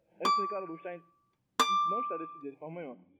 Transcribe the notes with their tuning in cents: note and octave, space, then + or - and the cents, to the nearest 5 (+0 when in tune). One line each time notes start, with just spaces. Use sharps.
D6 -20
D6 +10